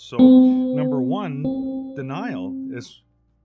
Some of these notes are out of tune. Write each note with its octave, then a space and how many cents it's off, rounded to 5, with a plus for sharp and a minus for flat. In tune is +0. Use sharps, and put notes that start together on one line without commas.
C4 -35
C4 +25